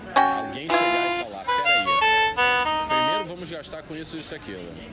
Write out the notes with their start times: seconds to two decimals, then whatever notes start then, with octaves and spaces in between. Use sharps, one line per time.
0.16 C#4 F#4 G5
0.70 E3 E4 F4
1.48 B4
1.65 F5
1.86 C#5
2.01 A4
2.37 B3
2.65 D#4
2.90 D#4